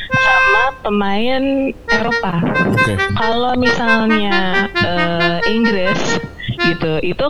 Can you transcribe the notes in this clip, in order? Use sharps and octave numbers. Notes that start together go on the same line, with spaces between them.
C5
A#4
A#4
C5
C5
G4
A#4
A#4
C5
D#4
F4
G4
F4
D#4
F4
A#4
A#4
C5
A#4
F4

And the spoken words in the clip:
sama pemain Eropa. Oke. Kalau misalnya eh, Inggris gitu, itu